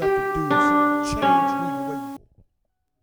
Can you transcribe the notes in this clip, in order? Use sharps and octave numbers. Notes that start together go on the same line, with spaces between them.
G4
D4
C#4